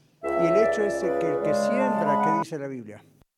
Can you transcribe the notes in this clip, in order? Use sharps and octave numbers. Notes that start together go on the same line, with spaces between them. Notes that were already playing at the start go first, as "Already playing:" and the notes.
C#2 E5
C#2 D5
C#3 B4
G#3 D5
C#3 A5
B5
F#5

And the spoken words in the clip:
y el hecho es que el que siembra, ¿qué dice la Biblia?